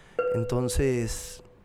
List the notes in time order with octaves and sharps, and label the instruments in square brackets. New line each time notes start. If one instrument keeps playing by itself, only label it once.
[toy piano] B4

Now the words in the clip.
Entonces,